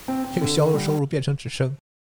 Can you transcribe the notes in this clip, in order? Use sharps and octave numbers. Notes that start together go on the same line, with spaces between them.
C4
C4
D3
D3
G3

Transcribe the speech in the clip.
这个销售收入变成只剩